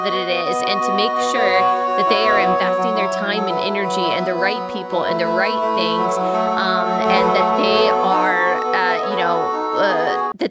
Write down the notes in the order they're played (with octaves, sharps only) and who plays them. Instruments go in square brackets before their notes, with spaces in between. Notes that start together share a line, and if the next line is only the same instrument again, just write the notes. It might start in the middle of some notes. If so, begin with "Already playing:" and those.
Already playing: [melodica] F#4 D#5
B3
B3
B3
F#4
B3
F#4
B3
B3 C#5
F#4
F#4
F#4
E4
B3
F#3
F#3
F#3
E4
F#3
F#3
A4
E4 B4
F#3
F#3
E4
B3
B3
F#3
F#3
E4
A3
E4
A3
A3
E4
F#3
F#3
A3 A4
A3
F#3
A3
F#3 A4
B4
F#3 A4
A3 A4
F#3
B3
B3
D#4
F#4
B3
B3
B3
E5
D#5
B3 C#5
B4
B3 A4
F#4
D#4
D#4
B3 G#4
F#4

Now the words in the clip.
that it is, and to make sure that they are investing their time and energy and the right people and the right things, um, and that they are, uh, you know, uh, that